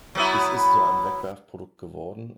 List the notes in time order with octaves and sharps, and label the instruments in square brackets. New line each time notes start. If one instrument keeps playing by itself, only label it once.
[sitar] F#3 B3 E4